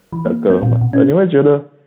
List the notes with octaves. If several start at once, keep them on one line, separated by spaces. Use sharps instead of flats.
E3
A#3
C4
A#2
B2
C#4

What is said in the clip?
的歌嘛，所以你会觉得